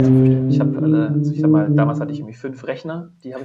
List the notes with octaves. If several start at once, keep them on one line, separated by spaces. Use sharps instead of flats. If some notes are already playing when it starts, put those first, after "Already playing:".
Already playing: C3
D3
D#3
D3
D#3
D3